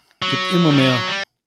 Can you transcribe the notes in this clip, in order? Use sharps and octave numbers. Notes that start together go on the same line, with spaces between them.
F#3
G3
F#3
G3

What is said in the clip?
gibt immer mehr,